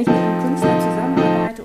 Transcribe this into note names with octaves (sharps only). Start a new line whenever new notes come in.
F3 C4 D#4 A4 D#5
F3 C4 D#4 A4 D#5
F3 C4 D#4 A4 D#5